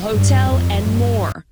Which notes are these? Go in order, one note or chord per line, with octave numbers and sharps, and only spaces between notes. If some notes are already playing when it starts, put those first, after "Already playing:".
G2
F2
G2